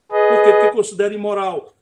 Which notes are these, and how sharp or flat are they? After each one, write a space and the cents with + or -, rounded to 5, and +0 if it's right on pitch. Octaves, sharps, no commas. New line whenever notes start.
G#4 +15 B4 +0 D#5 +0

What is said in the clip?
Por quê? Porque considero imoral.